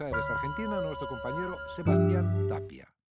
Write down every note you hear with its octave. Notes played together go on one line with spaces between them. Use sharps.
D2 C#5 B5 F6
G2 F3 D4 G4 E5